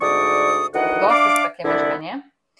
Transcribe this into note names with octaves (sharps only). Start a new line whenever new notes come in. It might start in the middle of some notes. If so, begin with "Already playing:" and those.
D2 G#2 D3 D5 C#6 D#6
D2 D#3 E3 D#5 F#5
D4 D5 E5 F5 D6
C2 D3 E3 B3 E4 D5